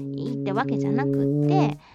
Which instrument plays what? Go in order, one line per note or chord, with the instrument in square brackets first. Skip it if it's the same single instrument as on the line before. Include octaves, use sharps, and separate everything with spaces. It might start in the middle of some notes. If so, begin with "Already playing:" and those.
Already playing: [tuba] C#3
C#3
D3